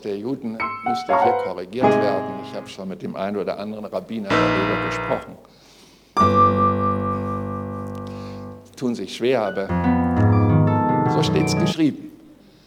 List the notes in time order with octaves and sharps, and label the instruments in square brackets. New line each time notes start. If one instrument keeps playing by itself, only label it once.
[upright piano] C6 E6 C#7
F#5
C#5 F5 A5 A#5 C#6
B4 C5 F5 F#5 A#5
[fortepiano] G#2 C3 G#3 G#4
[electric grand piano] A#1 A#3 D#4 B4 E6
[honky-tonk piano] G1 D6
[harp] F#6
F2
B3
G#2
D6
D#3
A4
C3
B2
F#2
D7
G#3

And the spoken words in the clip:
der Juden müsste hier korrigiert werden. Ich habe schon mit dem einen oder anderen Rabbiner darüber gesprochen. Tun sich schwer, aber so steht es geschrieben.